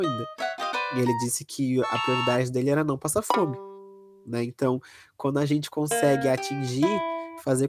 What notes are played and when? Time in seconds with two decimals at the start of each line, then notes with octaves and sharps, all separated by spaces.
0.03 D#5
0.38 C#5 E5 F#5
0.58 F4 G4 D#5 F5
0.73 B4 C5 D5 F#5
1.06 A#5
1.83 A5 C#6 E6
1.97 A#5
3.30 G3 B5
5.91 A#3
6.37 G4
6.82 E4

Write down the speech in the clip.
ainda, e ele disse que a prioridade dele era não passar fome. Né? Então, quando a gente consegue atingir, fazer